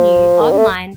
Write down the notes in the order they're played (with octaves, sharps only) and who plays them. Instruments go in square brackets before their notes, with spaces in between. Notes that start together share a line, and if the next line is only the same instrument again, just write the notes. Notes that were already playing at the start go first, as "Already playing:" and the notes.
Already playing: [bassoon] F3
D#3
G3
A3